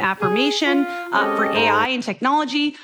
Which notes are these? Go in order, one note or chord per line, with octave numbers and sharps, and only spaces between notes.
G#4
F4
G#3 C4 C#4 G4 A4 D#5
G#2 A4 C5 A#5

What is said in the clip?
affirmation uh, for AI and technology.